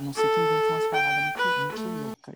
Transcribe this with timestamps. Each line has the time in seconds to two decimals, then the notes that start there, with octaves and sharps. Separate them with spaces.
0.16 A4
0.94 G5
1.37 B4
1.72 A3